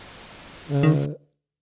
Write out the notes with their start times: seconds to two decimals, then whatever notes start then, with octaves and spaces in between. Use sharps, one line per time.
0.83 D#3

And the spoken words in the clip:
E,